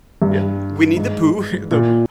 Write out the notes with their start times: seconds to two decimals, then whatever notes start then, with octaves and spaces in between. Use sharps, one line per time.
0.22 G2
0.97 G#2
1.71 A#2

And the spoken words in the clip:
Yeah. Winnie the Pooh. the